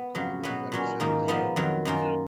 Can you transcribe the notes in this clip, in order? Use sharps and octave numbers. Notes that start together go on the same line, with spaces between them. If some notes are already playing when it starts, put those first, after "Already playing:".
Already playing: B3
F2 C#3 F#3
B2 F#3 B3
A#2 F#3 C#4
G#2 D#3 A#3 D#4
A#2 F3 B3 D#4
F2 D#3 F#3
F#2 D#3 A#3 F4